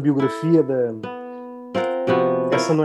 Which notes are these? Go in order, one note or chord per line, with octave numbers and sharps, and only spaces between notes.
E4 A4
B3
C4 F4 A#4 F#5
C3 F3 B3 F#4
E4 F4 A#4 C#5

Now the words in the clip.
biografia da essa não